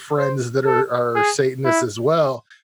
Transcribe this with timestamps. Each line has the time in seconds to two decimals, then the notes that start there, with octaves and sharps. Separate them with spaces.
0.18 C5
0.66 A4
1.15 G#4
1.65 E4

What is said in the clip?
friends that are are Satanists as well.